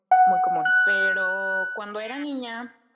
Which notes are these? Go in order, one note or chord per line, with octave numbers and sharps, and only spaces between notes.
F#5
F#6